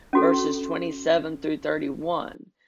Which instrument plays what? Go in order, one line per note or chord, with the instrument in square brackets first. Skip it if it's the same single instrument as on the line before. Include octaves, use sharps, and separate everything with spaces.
[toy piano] C#4 F#4 A4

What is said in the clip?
verses 27 through 31,